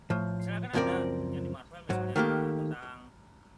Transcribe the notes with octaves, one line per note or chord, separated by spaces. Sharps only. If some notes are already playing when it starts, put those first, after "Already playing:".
A2 F3
C#2 F#2 F3 C4 A#4 D5
G#2 F#3
D#3 A3 A#3 G4